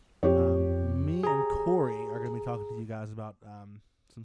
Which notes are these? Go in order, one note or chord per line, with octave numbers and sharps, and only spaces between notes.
F2 G4 C#5
G#4 A#5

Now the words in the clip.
um, me and Corey are going to be talking to you guys about um, some